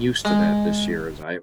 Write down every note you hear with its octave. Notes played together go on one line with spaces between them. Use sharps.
G#3